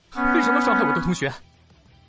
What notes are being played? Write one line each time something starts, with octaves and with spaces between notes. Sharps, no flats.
B3 C#4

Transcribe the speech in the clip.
为什么伤害我的同学？